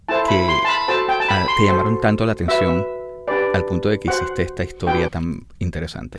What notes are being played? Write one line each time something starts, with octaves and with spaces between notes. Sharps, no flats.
E4 A4 C5 A5
B5
C6
A5
B5
F#4 A4 C5 A5
G5
A5
B5
C6
F#4 A4 C5
F#4 B4 E5
D4 G4 B4 D5
F#4 C5 F#5
D4 F#4 B4 G5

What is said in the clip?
que ah, te llamaron tanto la atención al punto de que hiciste esta historia tan interesante?